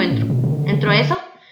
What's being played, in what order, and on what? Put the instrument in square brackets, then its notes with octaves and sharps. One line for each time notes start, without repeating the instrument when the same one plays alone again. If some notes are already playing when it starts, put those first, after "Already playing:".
Already playing: [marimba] A3 C#4 F4
[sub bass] A2
B2
C#3
D#3
D3
C#3
D3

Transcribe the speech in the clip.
entro, entro a eso.